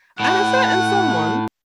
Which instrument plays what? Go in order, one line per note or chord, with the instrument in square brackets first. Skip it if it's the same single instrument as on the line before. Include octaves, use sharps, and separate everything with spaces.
[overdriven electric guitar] A2 [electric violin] F#5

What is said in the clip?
a certain someone